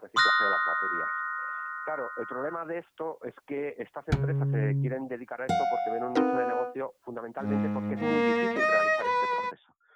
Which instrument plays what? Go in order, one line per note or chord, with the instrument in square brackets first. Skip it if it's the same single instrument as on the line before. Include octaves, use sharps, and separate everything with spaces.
[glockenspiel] C6 D#6 F6 F#6 A#6
[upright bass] C#3
[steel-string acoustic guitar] F5 F#5
[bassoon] B3 [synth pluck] C4 D#4 A#4
[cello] G#2
A#3
D#5
B4